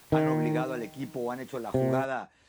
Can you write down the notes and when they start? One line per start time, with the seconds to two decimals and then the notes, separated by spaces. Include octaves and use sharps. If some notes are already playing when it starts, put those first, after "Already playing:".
0.12 D#3
1.74 C3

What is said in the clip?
han obligado al equipo o han hecho la jugada